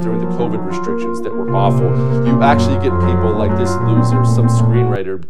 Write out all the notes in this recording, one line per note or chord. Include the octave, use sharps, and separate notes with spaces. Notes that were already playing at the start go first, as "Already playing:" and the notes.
Already playing: F3
A#3
F#3
D#3
F#3
F4
A#3
F4
F4
A#3
C3 F4
A#2
A#3
A#3
A#3
A#2
F#2 F4
F#3
F#3
F2 F4
F#3
F4
F#2 A2
F#3
F4
A#2 F#3
C4
C4
A2
C4
A2
F#4